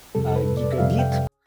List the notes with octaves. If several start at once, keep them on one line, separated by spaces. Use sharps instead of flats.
F2 C3 G3 A4
A4
B4
D5
E5
F2 C3 G3 F5
G5